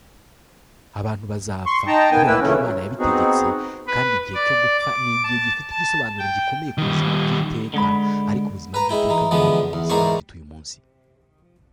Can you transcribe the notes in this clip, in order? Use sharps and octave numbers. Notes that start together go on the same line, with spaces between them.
C6 C#6
D#4 G5 A5 A#5
D#3 B3 G5 G#5
D2 A#3 E4 B4 E6
A#2 C#3 E3 A3 C#4
F#3
B3 C4 D#4 F#4 G#4
B4
D5
D6
A5
A5
G5
D#3 G3
D3 G#3 B5
B4 A#5
G#3 E4 G5
E3 D#4
D3 E3 F3 G#3 B3
E2
G#2 E3 A#4 C5 D5 C#6